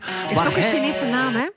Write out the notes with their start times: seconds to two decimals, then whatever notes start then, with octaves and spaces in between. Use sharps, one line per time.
0.08 F#3
0.24 D#3
0.40 F#3
0.55 G#3
0.71 G#3
0.87 F#3
1.03 D#3
1.18 C#3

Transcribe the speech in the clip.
Heeft waar ook een hij- Chinese naam, hè?